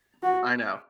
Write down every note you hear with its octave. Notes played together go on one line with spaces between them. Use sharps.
F#4